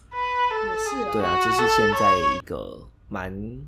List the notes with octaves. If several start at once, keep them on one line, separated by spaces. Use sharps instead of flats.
B4
A4
G#4
F#4
A4
C#5